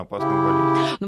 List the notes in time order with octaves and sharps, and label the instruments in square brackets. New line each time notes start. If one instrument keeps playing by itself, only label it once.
[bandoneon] C#3 E4 G4